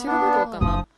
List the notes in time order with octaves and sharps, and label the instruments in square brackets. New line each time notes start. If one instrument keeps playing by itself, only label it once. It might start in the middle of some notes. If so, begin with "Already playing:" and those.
[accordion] B3 D4
[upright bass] F#1 D4 [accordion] F3 D#6